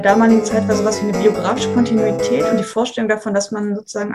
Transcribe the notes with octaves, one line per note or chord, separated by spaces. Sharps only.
D2 D5
D3 F3 G#3
G2 C#5
D#3 G#3 C4 C5
F#2 B4
D#3 F#3 A#3 C#4
A1 C#5
G2 D3
C#2
C3 E3
G#2 B4
E3 A3 C#4 A4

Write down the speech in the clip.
damaligen Zeit war sowas wie eine biografische Kontinuität und die Vorstellung davon, dass man sozusagen